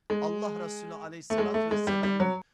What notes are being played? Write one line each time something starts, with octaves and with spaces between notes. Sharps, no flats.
G#3
A3
G#3
A3
G#3
G3
G3
F#3